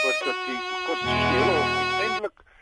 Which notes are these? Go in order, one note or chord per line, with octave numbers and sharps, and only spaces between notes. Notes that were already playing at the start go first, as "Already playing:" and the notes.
Already playing: D#5
F#4
E2 B2 G#3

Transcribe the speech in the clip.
was dat die konstitusionele hof uiteindelik